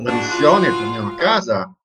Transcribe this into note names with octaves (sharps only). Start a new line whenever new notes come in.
E3 G#3 D4 F#4
F4
F3 G3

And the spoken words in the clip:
la missione e torniamo a casa